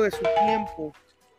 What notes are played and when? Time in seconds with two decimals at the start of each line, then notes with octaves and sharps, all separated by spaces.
0.13 A#4
0.25 E5
0.36 G#5
0.48 A5